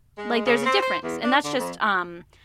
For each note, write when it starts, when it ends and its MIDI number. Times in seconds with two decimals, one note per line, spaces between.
0.18 0.44 56
0.45 0.61 49
0.65 0.78 60
0.82 0.96 72
1.03 1.16 40
1.23 1.37 62
1.44 1.52 50
1.58 1.71 41